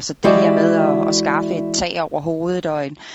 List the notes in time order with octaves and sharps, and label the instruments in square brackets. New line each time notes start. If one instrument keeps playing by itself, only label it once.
[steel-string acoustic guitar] E3 G#3 E4 F#4 G4 D5